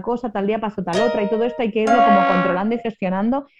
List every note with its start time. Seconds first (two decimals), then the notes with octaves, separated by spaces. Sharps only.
0.93 A#4 D#5 A#5
1.87 C#4 F5